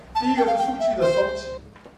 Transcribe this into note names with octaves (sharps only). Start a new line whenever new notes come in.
A5
G5
F5
G5
E5
C5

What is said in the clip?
第一个是数据的收集，